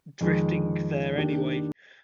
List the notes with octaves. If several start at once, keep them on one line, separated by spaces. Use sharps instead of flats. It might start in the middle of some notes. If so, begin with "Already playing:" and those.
F2 D#3 G#3
D#3 A#3 D4 G4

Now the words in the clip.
drifting there anyway.